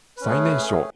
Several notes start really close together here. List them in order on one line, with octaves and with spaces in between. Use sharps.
B4 C#4 A3 G#4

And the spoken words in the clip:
最年少。